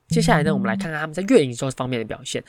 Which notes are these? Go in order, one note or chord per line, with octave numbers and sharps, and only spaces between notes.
E3
G3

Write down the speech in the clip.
接下来呢，我们来看看他们在月营收方面的表现。